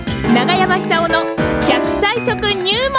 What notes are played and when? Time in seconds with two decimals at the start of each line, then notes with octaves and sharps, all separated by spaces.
0.24 D#3 G#3 A3 F#4
1.09 E4 A4 C#5
1.38 D#2 D#4 A4 B4 D5 F#6
1.68 D4 E4 F4 G4 D5 D#5
2.16 B2 D#7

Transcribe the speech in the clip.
長山久夫の 100歳食入